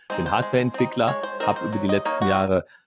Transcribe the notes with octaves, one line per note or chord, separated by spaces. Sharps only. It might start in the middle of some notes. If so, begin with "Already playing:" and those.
G#3 C4 D#4 C5
C5
G#3
C4 D#4
G#3 C#5
C5
C4 D#4 A#4
C5
F#3
D#5
A#3 D#4 C#5
F#4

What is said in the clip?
bin Hardwareentwickler, habe über die letzten Jahre